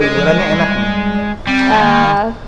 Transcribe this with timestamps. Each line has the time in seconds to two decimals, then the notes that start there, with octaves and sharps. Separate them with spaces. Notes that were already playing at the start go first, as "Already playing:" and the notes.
Already playing: G#3
0.15 F3
0.48 G3
1.47 G3 C4
1.72 F3
1.80 D#3 A#3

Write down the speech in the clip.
liburannya enak nih? Eh,